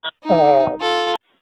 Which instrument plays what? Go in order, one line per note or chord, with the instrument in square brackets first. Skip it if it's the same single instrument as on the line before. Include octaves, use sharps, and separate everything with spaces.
[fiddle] D#4
F4 A4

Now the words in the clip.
uh,